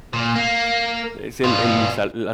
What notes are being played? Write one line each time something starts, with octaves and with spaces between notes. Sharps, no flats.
A#2
A#3
B2 F4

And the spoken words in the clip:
Es la